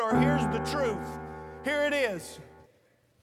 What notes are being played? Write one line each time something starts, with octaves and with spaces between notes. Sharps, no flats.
D#2 B3